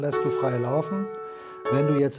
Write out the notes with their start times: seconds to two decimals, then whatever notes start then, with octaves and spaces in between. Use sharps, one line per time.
0.12 F#4 A4
1.65 A4 C#5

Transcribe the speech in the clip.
lässt du frei laufen. Wenn du jetzt